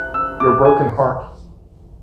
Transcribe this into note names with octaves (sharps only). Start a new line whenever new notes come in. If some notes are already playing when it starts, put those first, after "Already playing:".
Already playing: F#6
E6
D6
G#5